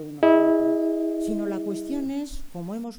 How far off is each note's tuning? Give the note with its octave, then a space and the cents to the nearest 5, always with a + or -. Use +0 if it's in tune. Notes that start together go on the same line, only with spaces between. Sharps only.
E4 -20 G#4 -20 D#5 +0